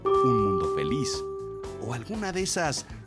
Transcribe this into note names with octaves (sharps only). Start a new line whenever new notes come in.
G4 D6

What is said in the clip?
Un mundo feliz, o alguna de esas